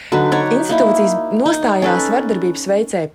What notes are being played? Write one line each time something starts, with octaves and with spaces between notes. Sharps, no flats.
D3 F#3 D#4 B4
D#4 C#5 D5
A#3 D#4 E4
D#4
C#4 A4 B4